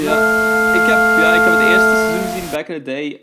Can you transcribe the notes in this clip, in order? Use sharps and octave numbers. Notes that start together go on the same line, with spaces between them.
A3 F5